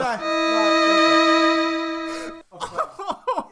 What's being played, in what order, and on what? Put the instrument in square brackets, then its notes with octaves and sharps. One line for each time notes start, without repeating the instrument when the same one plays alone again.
[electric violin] E4 D#5